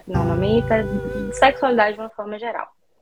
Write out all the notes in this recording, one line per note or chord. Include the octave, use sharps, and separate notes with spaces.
G#1 D#2 C3 F#3 G4 B4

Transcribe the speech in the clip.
que não amamenta, sexualidade de uma forma geral.